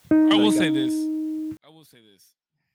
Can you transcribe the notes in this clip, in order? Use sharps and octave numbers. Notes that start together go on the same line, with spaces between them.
D#4